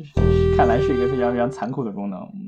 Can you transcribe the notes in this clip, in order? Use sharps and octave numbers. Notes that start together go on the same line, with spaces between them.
E1 G4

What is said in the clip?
看来是一个非常非常残酷的功能。